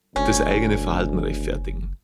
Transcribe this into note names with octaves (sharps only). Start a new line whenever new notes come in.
F#1 D2 C#4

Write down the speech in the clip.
das eigene Verhalten rechtfertigen.